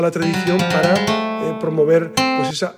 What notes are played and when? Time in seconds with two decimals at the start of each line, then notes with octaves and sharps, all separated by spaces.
0.22 G3
0.34 F#3
0.47 G3
0.59 F3
0.70 F#3
0.83 G3
0.95 G#3
1.07 A3
2.17 C4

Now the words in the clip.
la tradición para eh, promover pues esa